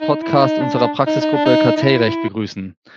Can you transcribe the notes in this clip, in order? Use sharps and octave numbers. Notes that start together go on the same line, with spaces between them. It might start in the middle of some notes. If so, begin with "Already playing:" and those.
D#4
E4
D#4
D4
D4
D#4
D#4
D4
D#4
D#4
E4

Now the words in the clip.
Podcast unserer Praxisgruppe Kartellrecht begrüßen.